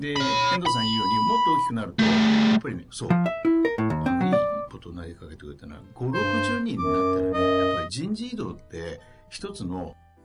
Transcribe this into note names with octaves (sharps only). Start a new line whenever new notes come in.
C#5 B5
B5
G3 A3
F3
E5
E4
A#4
A2
D#2
C4
F#3
D5
G2 C5
F#2 D6
F#2 D#5